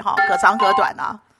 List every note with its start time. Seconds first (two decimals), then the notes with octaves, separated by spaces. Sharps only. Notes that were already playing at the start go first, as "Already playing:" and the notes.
0.17 G5 F6 A6
0.60 G5 B5 C6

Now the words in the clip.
哈，可长可短啊。